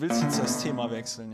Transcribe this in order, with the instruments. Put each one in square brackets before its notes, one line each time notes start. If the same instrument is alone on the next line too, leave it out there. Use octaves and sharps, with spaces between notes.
[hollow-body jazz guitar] A#2
D3
A2
B2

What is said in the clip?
willst jetzt das Thema wechseln,